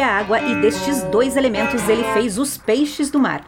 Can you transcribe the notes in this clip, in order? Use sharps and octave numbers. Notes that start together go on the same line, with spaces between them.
A#2
G3 D4
F#3
G3 A#3 C#4
G#2 E3 G3
A3 C4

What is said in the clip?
a água, e destes dois elementos ele fez os peixes do mar.